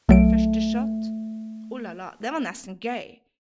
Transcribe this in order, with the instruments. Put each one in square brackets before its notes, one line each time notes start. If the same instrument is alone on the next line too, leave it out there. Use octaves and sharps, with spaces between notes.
[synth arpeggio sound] B1 F#3 D7 [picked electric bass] A3